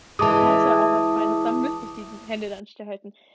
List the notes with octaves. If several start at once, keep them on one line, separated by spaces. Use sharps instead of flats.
E3 G#3 A5 D6 D#6